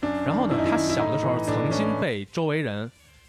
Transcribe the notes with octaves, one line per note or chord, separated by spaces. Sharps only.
F#2 D4
D#3
F#2 E4
D#4
E4
D#3
E4
A2 D#4
E3
A2 D4
E3 C#4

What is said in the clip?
然后呢，他小的时候曾经被周围人